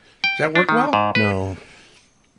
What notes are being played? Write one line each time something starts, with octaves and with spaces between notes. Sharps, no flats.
G5
D4
D#3
G#2
B4